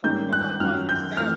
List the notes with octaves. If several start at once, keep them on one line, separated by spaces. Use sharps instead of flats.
G#2 D#3 G3 A#3 C#4 G6
F#6
F#2 D#3 F#3 F6
G6
E3 A3 C4 F6